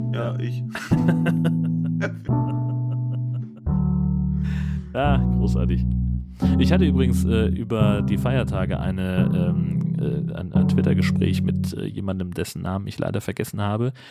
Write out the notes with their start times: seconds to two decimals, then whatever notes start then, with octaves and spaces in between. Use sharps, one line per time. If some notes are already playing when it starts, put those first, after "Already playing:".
Already playing: B2 A3 D4
0.91 A2 E3 B3 D4
2.29 B2 A3 D4
3.66 D2 D3 F#3
5.04 C2 B2 F#3
6.42 E2 D3 F#3 C4
7.80 D2 C3 G3
9.18 C3 E3 G3
10.55 F#2 D3 F#3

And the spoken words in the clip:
Ja, ich. Ja, großartig. Ich hatte übrigens äh, über die Feiertage eine, ähm, äh, ein, ein Twitter-Gespräch mit äh, jemandem, dessen Namen ich leider vergessen habe,